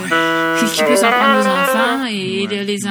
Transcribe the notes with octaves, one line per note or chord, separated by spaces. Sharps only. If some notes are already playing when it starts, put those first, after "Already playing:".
E3
D#3
D3
G3
A#3
B3
C#4
C4
C4
C#4
C4
C4
A#3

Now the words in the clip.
euh, qui peut s'en prendre aux enfants et Ouais, les- les ouais.